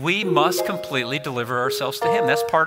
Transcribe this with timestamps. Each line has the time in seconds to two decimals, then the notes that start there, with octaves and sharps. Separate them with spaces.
0.22 F4 F#4 A#4
0.58 C5 D#5 G#5
1.65 G#4
2.02 A#4 F5 A#5 D6 A6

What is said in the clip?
we must completely deliver ourselves to Him. That's part